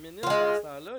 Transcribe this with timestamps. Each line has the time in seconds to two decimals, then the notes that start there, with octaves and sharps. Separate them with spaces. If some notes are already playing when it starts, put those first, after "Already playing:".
0.23 F4
0.27 F#3
0.30 G#3